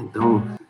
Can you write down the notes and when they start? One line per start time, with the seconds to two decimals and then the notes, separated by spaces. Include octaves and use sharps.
0.20 A#2 G#3 F#4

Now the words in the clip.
Então,